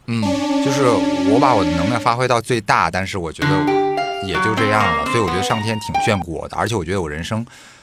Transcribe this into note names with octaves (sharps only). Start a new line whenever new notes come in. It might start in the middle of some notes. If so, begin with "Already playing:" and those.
C#4 D4
D3
G4
F5
F#3
C4
A#3
C4
B3
A#5
G5